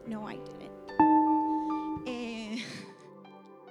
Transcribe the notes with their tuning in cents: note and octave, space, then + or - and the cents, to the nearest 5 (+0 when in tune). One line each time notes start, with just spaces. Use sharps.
D#4 +0 A5 +0